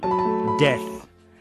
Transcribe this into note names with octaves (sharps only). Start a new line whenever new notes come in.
F#3 A5
B5
A5
A3
B5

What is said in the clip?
death.